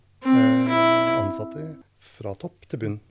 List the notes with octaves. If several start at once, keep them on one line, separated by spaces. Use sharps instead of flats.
C4
E4